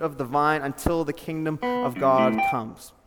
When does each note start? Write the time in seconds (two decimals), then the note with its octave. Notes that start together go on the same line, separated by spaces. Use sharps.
1.63 B3
1.96 F#2
2.18 A2
2.38 G5